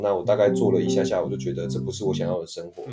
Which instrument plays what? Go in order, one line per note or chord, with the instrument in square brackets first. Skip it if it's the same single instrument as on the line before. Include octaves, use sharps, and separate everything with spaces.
[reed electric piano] A#2
F#3 C4 G4
A#2
F#3 C4 G4
C2
C3 G3
C2
C3 G3
G2
D3 G3 A#3